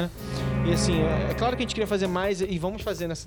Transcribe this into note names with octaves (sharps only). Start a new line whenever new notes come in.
C#2 C3 F#3 G#3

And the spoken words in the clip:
né? E assim, é é claro que a gente queria fazer mais e vamos fazer nessa